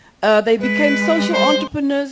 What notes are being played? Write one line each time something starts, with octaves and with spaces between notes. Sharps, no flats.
G#3 B4
C5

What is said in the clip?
Uh, they became social entrepreneurs.